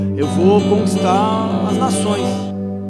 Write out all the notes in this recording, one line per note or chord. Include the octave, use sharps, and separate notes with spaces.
B1 B3
B1
B1 D4
B1
A2 D4
G3
B1
B1
A2 B3
A2
D4
G3
D4
B3
A2